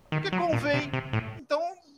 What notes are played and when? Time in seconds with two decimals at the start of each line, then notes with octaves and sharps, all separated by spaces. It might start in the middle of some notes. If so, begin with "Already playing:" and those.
0.12 D#3
0.32 F#3
0.53 A#2
0.74 C3
0.93 C3
1.13 A2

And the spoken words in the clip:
Porque convém. Então,